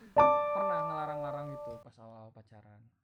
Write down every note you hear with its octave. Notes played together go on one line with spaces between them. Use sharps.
D5 A5 D6